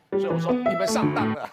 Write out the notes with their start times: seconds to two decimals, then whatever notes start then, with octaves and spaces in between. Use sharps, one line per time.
0.12 G3
0.30 E3
0.49 B3
0.66 E5
0.88 A3
1.02 D2
1.19 A2